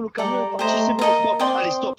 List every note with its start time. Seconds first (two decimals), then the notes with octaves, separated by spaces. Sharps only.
0.18 G3 A4 D5 G5 A#5
0.59 A3 G4 C5 D#5 A#5
0.99 A#3 A4 D#5 A#5
1.39 C4 D5 G5 C6 D#6